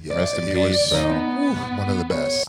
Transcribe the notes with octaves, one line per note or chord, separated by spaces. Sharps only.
D5
D#4
B3
C#5